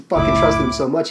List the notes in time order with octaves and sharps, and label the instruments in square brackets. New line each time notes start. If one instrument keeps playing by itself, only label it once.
[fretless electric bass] F#1 C#2 A2 [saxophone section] E4 [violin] D6